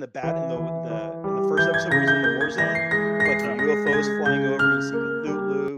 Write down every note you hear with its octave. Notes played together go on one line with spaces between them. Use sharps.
E3
E3
E3
G3
E3 G6
G#6
C#3 A#6
G6
A#3 G6
G#6
E3 A#6
C7
G#3 A#6
A#6
G#3 C7
G#3 A#6
A#6
G#3 G#6
C#3 G6
C#3 F6
A#3
G3